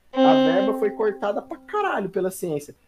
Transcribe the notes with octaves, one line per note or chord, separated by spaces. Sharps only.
C4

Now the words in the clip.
a verba foi cortada pra caralho pela ciência.